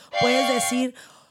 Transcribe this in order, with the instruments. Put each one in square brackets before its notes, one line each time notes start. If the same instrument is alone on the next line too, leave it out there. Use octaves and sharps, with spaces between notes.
[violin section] D5 F5 G5 C#6 C7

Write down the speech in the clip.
puedes decir,